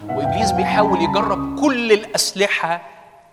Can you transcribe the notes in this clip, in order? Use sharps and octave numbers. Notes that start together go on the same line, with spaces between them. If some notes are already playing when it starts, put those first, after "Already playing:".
Already playing: G#2
B2 E5 F#5
E2 F5 G5
F#3 F5 G5
F#3 F#5 G#5
C#3 G5 A5
B5
G3 G#5 A#5
C#3 A5 B5
C#2 C#6 D#6
C#3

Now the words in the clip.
وإبليس بيحاول يجرب كل الأسلحة